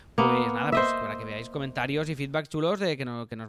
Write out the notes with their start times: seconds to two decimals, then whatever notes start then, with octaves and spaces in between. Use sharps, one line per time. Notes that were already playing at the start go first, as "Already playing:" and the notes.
0.18 A#3 B3
0.72 C5 D#5 E5